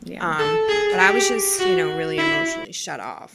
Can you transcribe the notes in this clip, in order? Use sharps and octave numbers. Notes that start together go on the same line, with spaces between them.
A4
G#4
G4
F#4
E4